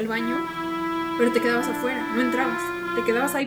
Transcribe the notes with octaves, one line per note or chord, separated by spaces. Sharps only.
E4
E4
D4
E4
F4
F4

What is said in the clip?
el baño, pero te quedabas afuera, no entrabas, te quedabas ahí